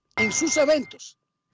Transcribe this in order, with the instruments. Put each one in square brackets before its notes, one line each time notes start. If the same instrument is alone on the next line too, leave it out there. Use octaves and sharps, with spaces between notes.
[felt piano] C7